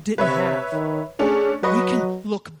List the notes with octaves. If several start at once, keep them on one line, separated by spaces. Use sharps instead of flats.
C3 B4 C#5 E5
D#3
A3 C#4 D4 G#4
F#3 B4 D#5 C#6